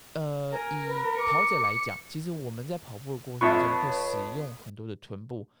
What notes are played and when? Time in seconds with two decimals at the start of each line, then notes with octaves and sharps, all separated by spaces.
0.52 A#4 G#5
0.87 B4
1.18 D6 C#7
3.41 F2 F4 B4 C#5 E5 A5 C#6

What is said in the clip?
呃，以跑者来讲，其实我们在跑步的过程中会使用很多的臀部。